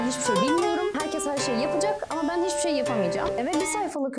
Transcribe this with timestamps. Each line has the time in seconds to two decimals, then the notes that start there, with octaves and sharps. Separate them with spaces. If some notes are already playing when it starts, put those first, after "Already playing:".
Already playing: D3 F3
0.26 B4
0.36 C5
0.48 B4
0.58 G4
0.62 G#4
1.00 G4
1.37 D3 G3 C4
2.11 D4
2.86 C3 G3
3.53 D4
3.60 D#4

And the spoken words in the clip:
hiçbir şey bilmiyorum. Herkes her şeyi yapacak ama ben hiçbir şey yapamayacağım. Ve bir sayfalık